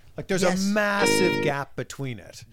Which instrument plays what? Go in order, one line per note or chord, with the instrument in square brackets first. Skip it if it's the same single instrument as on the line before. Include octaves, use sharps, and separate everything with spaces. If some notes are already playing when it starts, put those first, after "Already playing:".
[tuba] G#1 [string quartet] A#4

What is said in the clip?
Like there's Yes. a massive gap between it.